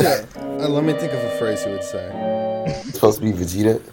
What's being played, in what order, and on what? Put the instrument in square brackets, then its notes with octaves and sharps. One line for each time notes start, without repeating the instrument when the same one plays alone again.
[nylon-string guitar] C#3 G#3 B3
[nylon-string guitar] D#3 B3 C4 [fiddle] D5 D#5
[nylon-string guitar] A2 F#3 D#4 [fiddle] G5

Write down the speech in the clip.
Yeah. Uh, let me think of a phrase you would say. It's supposed to be Vegeta.